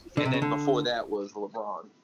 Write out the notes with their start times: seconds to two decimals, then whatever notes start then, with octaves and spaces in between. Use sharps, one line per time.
0.17 D3
0.25 C3
0.34 C#3
0.42 D3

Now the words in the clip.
And then before that was LeBron